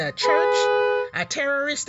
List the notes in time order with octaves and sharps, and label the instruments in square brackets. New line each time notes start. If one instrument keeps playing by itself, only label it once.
[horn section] G#4 B4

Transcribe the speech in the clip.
a church, a terrorist